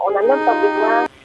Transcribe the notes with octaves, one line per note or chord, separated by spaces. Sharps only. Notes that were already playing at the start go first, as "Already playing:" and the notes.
Already playing: C5
G#4
D#4 G#4
G#4
F4
G4
G4
F4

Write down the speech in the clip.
On n'a même pas besoin